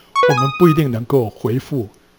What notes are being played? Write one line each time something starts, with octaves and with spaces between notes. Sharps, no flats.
C#6
B4
G#5
D#6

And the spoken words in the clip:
我们不一定能够恢复。